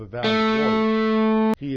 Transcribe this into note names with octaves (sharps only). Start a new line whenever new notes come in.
A3